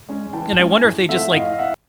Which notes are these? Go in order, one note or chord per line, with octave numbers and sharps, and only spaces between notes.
G#3 C#4
E3 G5 A5
G#3 C#4
A2
F3 A3 C4 E5 F#5
A2 D#5 F5
F5
E5 F#5